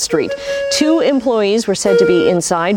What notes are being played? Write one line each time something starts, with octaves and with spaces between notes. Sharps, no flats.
A#4
C#5
C#5
A#4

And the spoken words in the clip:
Street. Two employees were said to be inside.